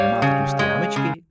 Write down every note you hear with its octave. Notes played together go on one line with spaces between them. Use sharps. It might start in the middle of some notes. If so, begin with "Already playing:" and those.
Already playing: G3 C#5 F5
C#3
G#3
C#3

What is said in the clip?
nemá ty tlusté rámečky,